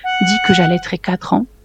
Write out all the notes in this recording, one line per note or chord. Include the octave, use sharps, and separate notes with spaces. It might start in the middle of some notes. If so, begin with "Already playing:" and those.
F#5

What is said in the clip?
dit que j'allaiterais 4 ans,